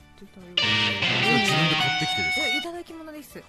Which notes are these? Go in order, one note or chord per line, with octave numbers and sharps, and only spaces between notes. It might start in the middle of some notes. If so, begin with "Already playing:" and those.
A#4 D5
B2 F3
G4
D#3 D#5
F#5